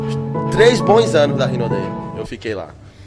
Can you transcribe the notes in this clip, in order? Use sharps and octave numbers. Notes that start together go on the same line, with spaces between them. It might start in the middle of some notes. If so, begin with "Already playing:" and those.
Already playing: C#3 A3 C#5 C#6
C#3 E3 A3 B4 B5
A4 A5
B2 A3 C#5 C#6
C#3 F#3 A3
A5
A2 E3 A3 B4 B5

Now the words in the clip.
três bons anos da Rinodê. Eu fiquei lá.